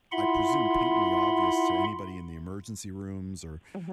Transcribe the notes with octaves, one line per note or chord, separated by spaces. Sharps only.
E4 F4 E5 F#5 B5 C6